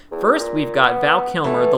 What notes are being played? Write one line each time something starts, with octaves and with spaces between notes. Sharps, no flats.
E2
A#2
B3
E3 A3 B3